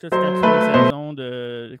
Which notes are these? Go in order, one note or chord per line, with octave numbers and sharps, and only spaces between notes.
F#3 C5
A3 B4
B2 C5